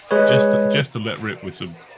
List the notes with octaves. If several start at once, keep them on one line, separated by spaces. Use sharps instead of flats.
G#3 G#4 B4 C#5